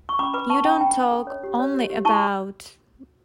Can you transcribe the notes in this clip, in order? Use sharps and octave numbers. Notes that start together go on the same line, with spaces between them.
C#6
C#4 B5 D6
B4 B5 D6
C#4 A5 C#6
C#4 G5 B5
D4 G5 B5
D4
A4
C#5
G4
C#5
G4
G4
E4 A5 C#6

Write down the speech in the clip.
you don't talk only about,